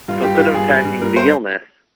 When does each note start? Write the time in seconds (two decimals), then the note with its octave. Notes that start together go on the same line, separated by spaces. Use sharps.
0.08 G2 F4
0.23 G2 G4
0.35 G4
0.39 G2 F4
0.54 G2 G#4
0.70 G2
0.85 G2
1.01 G2 A#4
1.16 C5